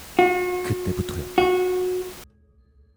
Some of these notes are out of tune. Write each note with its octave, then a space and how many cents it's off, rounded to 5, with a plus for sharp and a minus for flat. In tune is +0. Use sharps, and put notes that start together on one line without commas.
F#4 -40
F#4 -20